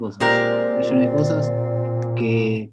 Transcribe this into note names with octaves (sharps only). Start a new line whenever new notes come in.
A#2 G#3 C4 G4 A#4 D5